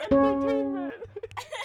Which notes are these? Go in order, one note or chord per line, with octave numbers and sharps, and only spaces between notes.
C#4 C#5